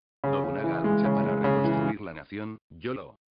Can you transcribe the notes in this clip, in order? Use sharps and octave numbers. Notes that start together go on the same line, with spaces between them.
C#3
C#3
E3
G#3
C#3
G#3
C#3
E3